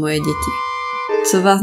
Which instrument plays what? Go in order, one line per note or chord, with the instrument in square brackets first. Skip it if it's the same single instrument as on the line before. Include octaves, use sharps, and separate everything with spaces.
[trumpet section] B4 C6 D6
[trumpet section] D#4 A5 [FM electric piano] G#4 A4